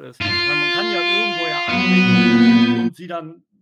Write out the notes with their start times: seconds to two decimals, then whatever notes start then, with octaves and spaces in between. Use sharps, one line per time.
0.22 F4
1.31 C6
1.69 F#3 B3 F#4
2.02 A#2 G6